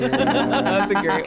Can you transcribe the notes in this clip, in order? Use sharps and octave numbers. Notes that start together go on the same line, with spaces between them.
G3 A#3 D4 F#4